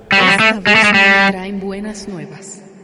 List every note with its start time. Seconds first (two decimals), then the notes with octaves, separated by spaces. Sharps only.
0.12 G3
0.20 F#3
0.28 G3
0.40 A3
0.67 G#3
0.75 A3
0.84 G#3
0.94 G3